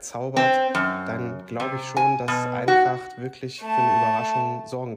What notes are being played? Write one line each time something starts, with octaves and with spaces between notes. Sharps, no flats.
C4
F#2
C3
G#5
B2
F#4
A3 A5